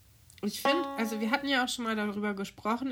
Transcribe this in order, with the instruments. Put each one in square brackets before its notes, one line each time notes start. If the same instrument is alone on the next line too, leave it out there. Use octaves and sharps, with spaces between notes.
[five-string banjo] C#4